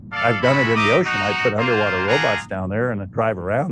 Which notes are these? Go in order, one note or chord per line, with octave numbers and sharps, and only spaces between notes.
A4 D5 F5
G#3 E4 F#4 A4 B5
D#4 D#5 E5 A#5 D6
D#4 F#4
A#3 F4 C5
D4 F4 G#4 F#5 G#5 A#5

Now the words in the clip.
I've done it in the ocean. I put underwater robots down there and drive around.